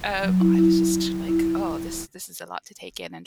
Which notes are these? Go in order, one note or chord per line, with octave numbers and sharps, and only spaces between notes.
F#3
E4
E4
E4